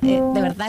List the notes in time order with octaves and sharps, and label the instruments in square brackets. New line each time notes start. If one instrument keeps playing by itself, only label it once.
[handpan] C4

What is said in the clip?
de verdad